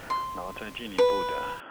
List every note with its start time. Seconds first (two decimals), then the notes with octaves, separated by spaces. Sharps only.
0.10 C6
0.98 B4